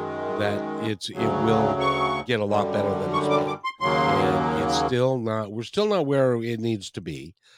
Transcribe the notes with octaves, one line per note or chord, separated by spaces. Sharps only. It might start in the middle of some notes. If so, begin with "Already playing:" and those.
Already playing: F#2 D#3 G#3
D2 C#3 F#3
C#6
F#2 D3 G3
C#6
D6
D6
C6
D#2 C#3 F#3 A#3 C6